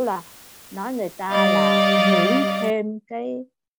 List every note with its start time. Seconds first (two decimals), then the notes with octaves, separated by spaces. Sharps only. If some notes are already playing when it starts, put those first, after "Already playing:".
1.30 G3 D5 D#5 F5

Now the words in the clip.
là nói người ta là nhưỡng thêm cái